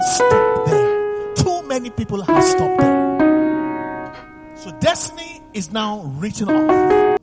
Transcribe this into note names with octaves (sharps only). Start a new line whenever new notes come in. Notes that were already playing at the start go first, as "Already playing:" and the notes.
Already playing: F#5
B4
A4
G#4
E4
F#4
C#4
D#4
D#4
F#4
G#4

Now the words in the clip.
stop there. Too many people have stopped there. So destiny is now written off.